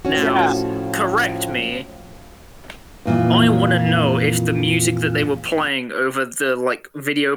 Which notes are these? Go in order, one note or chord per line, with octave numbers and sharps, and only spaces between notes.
A2 F3 C#4 F#4
F2 A#2 E3